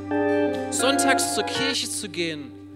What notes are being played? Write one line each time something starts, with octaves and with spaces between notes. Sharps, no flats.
D4 G#4 G5 A5
C4
C#4 F4 B4 F5 G#5
B4 G#5
A#4 A5 A#5 C#6 F#6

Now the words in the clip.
sonntags zur Kirche zu gehen,